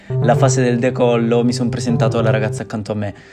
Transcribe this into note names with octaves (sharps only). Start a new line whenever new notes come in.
C3
D3
C3
D3
C3
A#2
C3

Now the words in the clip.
la fase del decollo mi sono presentato alla ragazza accanto a me.